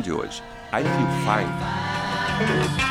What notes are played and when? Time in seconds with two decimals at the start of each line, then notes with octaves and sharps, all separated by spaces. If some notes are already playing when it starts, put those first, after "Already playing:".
Already playing: A#3
0.79 D#3
0.85 C#3 F3
2.40 A3
2.49 D#3 F#3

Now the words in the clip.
de hoje. I Feel Fine.